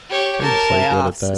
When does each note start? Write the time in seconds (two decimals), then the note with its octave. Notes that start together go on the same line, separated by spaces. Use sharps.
0.10 G4 C#5
0.42 A#4 A5